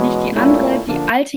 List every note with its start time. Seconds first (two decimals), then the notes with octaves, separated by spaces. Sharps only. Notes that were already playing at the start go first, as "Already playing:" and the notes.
Already playing: B2 E3 G#3 C#4 E4 G#4
0.35 A#2 A3 C#4 E4 A4
0.88 D3 F3 A#3 D4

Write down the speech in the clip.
nicht die mhm. andere, die alte